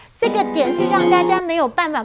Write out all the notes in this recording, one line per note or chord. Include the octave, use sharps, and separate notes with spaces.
G3 G#3 B3
F4 G5 C6
F3 B3 C#4
F4 G#4 C6 C#6
A#5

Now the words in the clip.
这个点是让大家没有办法。